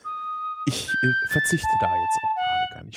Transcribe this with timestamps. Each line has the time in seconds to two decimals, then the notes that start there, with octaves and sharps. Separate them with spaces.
0.05 D#6
0.88 G6
1.30 A6
1.64 A5
2.36 F#5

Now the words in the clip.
ich äh, verzichte da jetzt auch gerade gar nicht.